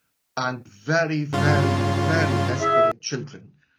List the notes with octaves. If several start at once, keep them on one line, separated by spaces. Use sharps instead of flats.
G2 C#3 F4
E4 G#4 E5